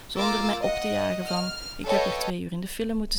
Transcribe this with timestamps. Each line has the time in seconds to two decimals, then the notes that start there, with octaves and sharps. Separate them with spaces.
0.15 A#3 F4 A#4 D6 E6 A6
0.61 D#5 F#5
1.27 F6
1.85 A4 B4 C#5 D#5 F5 G5